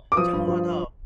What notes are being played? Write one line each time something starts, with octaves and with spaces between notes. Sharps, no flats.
D6
F3 D#6
G2
F3